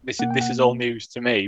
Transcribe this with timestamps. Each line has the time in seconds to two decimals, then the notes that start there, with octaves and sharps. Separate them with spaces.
0.19 B2 A#3 F#5
0.31 G5
0.41 F#5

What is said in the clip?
This is this is all news to me.